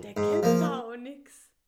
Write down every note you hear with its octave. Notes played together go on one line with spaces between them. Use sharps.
G#2
F3 A#3